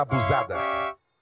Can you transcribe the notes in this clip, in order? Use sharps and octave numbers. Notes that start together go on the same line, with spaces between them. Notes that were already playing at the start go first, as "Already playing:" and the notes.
E4 C#5 E5 F5 C6 C#6
C#4 G4 D5 E5 F5 C#6